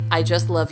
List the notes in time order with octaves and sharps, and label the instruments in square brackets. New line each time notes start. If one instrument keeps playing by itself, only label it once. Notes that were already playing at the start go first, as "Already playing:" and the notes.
Already playing: [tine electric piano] A2
A2